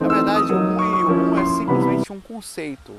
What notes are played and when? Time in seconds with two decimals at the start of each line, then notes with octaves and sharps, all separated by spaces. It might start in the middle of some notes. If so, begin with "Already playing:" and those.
Already playing: E3 A3 C4 D#4
0.10 E6
0.34 D#6
0.49 F#3 A#3 D#4
0.79 C#6
0.93 C#6
1.08 F3 A#3 C#4 E4
1.37 C6
1.68 C3 E3 G3 B3 E4 B5
1.82 B5